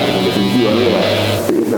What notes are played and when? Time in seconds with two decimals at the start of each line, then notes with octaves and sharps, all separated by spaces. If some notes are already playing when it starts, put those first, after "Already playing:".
Already playing: B2
0.70 G#2
0.86 F#2
1.01 G#2